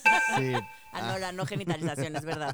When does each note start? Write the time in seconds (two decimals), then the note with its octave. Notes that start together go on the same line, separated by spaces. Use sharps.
0.06 A5 G6 D7 E7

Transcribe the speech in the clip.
Sí. Ah, no, la no genitalización, es verdad.